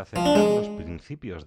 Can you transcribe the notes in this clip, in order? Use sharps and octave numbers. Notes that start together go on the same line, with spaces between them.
F3
D4
G#3